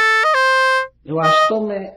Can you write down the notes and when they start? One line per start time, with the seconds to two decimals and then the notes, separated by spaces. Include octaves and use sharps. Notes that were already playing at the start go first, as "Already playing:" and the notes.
Already playing: A4
0.24 D#5
0.34 C5
1.23 D#5